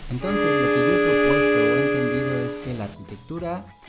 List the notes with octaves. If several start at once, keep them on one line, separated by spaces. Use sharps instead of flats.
D4 G#4